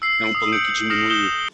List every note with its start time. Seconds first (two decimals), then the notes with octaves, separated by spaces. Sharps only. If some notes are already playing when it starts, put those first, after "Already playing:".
0.02 E6 C7
0.35 D#6 C7
0.52 G6 C#7 D7 F#7
0.90 D#6 F6 A#6 C7 E7 F7
1.10 D#6 G6 E7 G7